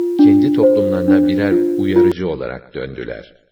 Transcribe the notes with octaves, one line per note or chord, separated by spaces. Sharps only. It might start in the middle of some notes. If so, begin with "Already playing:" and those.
Already playing: F4
D4
C5
D4
F4
F4